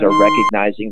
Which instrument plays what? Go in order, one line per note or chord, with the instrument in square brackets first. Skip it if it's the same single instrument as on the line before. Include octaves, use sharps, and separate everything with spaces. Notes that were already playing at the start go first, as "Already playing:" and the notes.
Already playing: [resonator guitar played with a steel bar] D#3
[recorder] C6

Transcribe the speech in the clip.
are recognizing